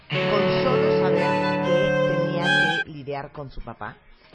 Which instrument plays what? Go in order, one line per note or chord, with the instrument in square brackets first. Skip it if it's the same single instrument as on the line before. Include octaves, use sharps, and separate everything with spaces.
[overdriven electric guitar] D3 F#3
[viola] A4
B4 A5
C5
G5 G#5